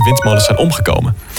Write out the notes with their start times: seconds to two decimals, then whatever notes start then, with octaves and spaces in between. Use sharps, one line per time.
0.01 A#5
0.11 C#5
0.22 F#6
0.33 D#5
0.43 D5